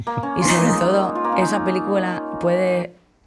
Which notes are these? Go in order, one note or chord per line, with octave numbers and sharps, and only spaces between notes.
A#3
C#4
F4
D#4
A#3
G#3
F4
A#3
C#4
D#4